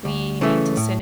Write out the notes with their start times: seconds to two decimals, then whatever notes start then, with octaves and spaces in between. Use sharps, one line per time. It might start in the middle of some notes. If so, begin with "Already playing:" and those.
0.05 D2
0.41 C#3 E3 A3
0.77 A2